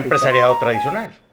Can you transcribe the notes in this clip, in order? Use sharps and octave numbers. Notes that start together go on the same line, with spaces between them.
D#6
C6
A#5
G#5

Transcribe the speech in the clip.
empresariado tradicional.